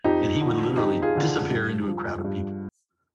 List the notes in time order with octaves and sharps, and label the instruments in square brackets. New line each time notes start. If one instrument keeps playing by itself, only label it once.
[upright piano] F2 D#4 G4
D3 F3
F2 D#4 G4
F4 G#4
D3 F3
G2
F3
G2